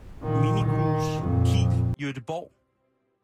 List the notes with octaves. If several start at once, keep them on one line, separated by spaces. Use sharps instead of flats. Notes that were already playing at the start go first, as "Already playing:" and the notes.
A#2 D#3
D#3
F2 A#2